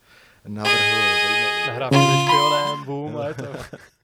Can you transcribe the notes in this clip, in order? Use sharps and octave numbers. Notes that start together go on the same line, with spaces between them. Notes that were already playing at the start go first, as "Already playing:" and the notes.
G#4 D#5
C#3 F4
B5 C6